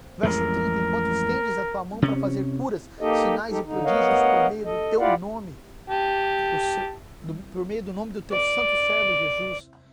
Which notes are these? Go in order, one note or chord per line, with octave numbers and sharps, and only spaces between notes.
A1 F2 G#3 A#4
C3 C#4
A#3 D#4 G4 A4 D#5
G#3 D#4 G4 A4
D3 D#4
B3 A#4 C#5 D#5 F5 F#5
A4 D#5
E4 F4 G4 D5 F5 F#5
G4 A5
D5